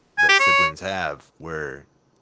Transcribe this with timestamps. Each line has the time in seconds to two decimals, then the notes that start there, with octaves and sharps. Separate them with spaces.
0.18 G#5
0.29 G4
0.40 C#5